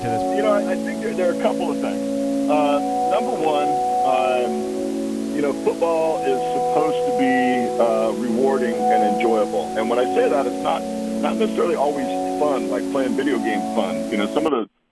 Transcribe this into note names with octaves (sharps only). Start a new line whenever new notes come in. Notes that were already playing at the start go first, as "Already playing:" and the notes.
Already playing: F#2 F#3 A4
A3
A3
E3
E3
E3
C#4
C#3
A3
C#3
C#3
C#3
C#3
C#3
C#4
B3 B4
B3
B2
B3
E4
B3
B2
B3
B2 C#5
A3
E4
C#4
A2
A2
C#4
A3
E4
E3
E3
E3
B3 B4
E4
B2
B2
B3
B2
B2
B2
E3
A3
E4
E3
A3
E3
E3
E3
B3 F#5
E3
B3
E3
F#2
F#2
F#2
B3
A3 A5
F#2
F#2
A3
A3
A2
E4
A3
C#3 A5
C#3
F#3
F#3
C#3
C#4
A3
C#3
E4 A5
E4
A5
A3
F#5
A3
C#4 C#5
E4
A2
C#4
E4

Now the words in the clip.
to this. You know, I, I think there, there are a couple of things. Um, number one, um, you know, football is supposed to be uh, rewarding and enjoyable. And when I say that, it's not not necessarily always fun, like playing video game fun. You know, some of the